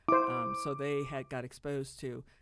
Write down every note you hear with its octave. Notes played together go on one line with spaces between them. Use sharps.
E4 C5 D6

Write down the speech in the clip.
Um, so they had got exposed to